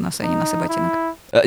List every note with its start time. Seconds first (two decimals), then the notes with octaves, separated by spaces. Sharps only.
0.23 D#4
0.69 E4